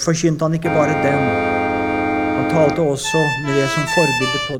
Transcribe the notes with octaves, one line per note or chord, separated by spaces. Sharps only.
F2 G#2 D#4 F5 G5
A5
E4
A5
D5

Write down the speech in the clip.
forkynte han ikke bare den. Han talte også med det som forbilde på